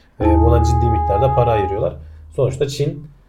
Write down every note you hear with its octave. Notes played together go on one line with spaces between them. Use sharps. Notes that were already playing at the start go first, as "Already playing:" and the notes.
D#2 E4 G#4 A5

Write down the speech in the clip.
E, buna ciddi miktarda para ayırıyorlar. Sonuçta Çin,